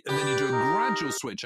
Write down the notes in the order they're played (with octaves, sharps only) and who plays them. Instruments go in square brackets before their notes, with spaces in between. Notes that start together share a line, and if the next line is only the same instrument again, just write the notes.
[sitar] G4 [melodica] B4 D5
[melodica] D#4 A#4